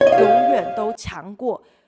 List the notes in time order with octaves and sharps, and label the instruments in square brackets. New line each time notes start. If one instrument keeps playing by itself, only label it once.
[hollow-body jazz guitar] C#5
D#5
F5
G4
F5